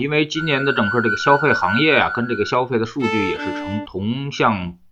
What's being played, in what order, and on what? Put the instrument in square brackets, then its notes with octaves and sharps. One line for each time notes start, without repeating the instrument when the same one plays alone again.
[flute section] F6 F#6
[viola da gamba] A4
D4